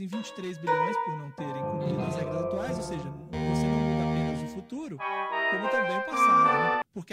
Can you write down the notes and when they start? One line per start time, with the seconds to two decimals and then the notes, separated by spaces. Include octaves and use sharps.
0.13 C#5
0.67 A#4 B4
1.38 C4 D4 C5 D5 G5 A5
1.61 G1 G#2 D3 D#6
1.81 D3 F3 G3 A4
1.97 F#1 F#2 C5 D#6 D#7
2.21 B4 C5 D5 E5 D6 D#6
2.66 D2 F3 A5 C#7
3.32 D#2 D#3 A#3
5.00 G3 D#5 G5 G#5 B5 C#6
5.31 E4 G4 A#4 D#5 A#5
5.62 C5 G5
6.11 A#3 C4 D6
6.43 B3 F#4 A4 D5 A5